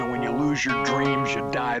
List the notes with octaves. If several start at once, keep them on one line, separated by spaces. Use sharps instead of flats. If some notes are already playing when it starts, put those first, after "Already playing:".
Already playing: F#4 A#4
C#3
C#3 C#4
C4
C#4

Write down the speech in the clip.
And when you lose your dreams, you die.